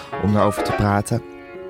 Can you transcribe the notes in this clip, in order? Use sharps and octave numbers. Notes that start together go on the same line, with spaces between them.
C#3 G#4
D#5 D6
B3 D4 D#4 F4 G#4 A4
C#4 F#4 C#5 E5 G5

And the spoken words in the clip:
om daarover te praten.